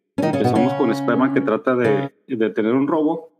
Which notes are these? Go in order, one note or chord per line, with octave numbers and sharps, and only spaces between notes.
C#4
D#3 D#4
C#3 C#4
B2 B3
C#3 C#4
C#3 C#4